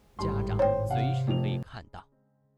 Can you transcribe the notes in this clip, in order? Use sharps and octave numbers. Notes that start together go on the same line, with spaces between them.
G#1 A2 G3 C6
C5 C#5 G5
C3 F5 F#5
F1 F3 F7